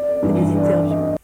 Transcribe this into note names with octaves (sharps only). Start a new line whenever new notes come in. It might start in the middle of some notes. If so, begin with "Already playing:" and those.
Already playing: D5
G2 E3
D5
D#5